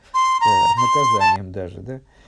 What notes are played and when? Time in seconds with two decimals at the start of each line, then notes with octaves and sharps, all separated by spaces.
0.14 C6
0.41 A#5
0.77 C6
1.20 A5